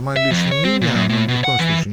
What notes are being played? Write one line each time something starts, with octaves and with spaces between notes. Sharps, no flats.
E5
F2
C#5
C4
A#2
F#2
A2
B2
F#5
E3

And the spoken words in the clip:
мое личное мнение, оно ни в коем случае